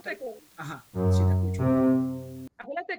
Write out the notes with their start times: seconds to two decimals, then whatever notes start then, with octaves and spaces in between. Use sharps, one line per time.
0.95 F#2
1.60 C3